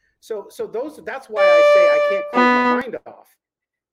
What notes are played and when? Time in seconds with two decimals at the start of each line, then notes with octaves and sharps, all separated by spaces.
1.37 D5
2.34 B3